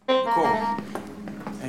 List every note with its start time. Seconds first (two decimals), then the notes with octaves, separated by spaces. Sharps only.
0.09 C4
0.26 A#3
0.44 A#3
0.54 A3
0.60 A#3